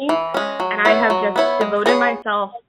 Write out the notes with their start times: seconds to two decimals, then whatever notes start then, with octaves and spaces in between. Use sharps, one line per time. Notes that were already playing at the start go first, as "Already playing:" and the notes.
0.09 E3
0.34 G#3 C#4
0.60 F#3
0.85 B3 E4 C#5
1.10 F#3
1.36 B3 E4 C#5
1.61 G#3
1.86 B3 G#4 C#5